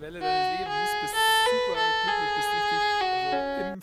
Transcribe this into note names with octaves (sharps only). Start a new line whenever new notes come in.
F#4
G#4
A4
B4
A4
G#4
F#4
C#4